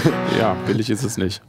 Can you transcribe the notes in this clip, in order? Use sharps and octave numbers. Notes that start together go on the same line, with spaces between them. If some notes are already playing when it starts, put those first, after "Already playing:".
Already playing: E2
B2 F#3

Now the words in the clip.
ja, billig ist es nicht.